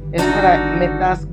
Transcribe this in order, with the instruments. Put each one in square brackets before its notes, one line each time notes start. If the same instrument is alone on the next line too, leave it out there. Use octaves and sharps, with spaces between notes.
[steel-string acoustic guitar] D4 D#4 F#4 A4